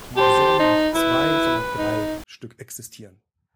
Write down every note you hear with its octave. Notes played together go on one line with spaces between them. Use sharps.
G4 C5 A5
D#4
E4 B4
D#4